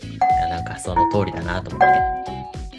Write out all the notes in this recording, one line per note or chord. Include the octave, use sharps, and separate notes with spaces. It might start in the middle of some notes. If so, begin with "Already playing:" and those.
F#5
E4
F#4 D5 F#5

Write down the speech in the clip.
あなんかその通りだなと思って。